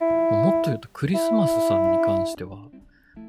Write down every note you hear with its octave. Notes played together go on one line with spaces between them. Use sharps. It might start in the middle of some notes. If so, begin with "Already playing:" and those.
Already playing: E4
E4